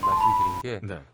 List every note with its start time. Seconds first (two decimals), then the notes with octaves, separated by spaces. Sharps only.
0.03 C6
0.12 A5
0.21 B5